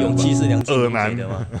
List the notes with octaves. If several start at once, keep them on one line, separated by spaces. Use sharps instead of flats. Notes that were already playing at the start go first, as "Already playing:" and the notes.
Already playing: C#4 E5
B2
C#4
A2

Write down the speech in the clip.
勇气是梁静茹给的吗？